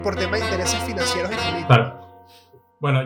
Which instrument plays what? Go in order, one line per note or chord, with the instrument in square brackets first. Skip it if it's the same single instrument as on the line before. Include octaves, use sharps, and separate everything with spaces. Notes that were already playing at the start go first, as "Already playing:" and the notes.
Already playing: [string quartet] F2
[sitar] B3
A3
A#3
B3
A3
[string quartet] F#2 [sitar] A#3